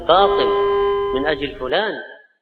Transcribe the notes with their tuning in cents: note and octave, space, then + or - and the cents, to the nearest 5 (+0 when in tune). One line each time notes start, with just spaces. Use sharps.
G4 +40 C6 -35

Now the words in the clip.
باطل من أجل فلان